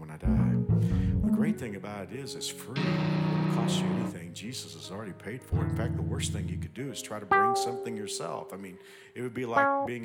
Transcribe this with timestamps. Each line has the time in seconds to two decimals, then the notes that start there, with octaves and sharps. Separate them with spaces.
0.25 B1 A3
0.36 B2 F#3 G3 A#3
0.69 A2 E3 F3
0.89 E1 A1 F#2
1.23 G#3 A3
2.77 D#3 F#3
5.52 F2 A2 D3 E3
7.31 G4
9.56 C#4